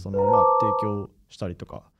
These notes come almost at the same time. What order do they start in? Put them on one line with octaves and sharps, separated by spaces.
B4 A#5 C5 A5 D6